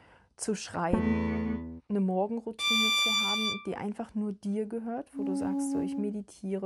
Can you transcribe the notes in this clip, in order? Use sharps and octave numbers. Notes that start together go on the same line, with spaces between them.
E2 A3 B3
D6
C#4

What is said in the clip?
zu schreiben, eine Morgenroutine zu haben, die einfach nur dir gehört, wo du sagst, so ich meditiere